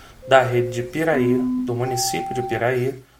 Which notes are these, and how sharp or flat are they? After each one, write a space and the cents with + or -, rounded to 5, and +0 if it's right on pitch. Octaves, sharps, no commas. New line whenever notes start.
C5 -15
B3 +40
G5 -10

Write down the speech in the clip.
da rede de Piraí, do município de Piraí,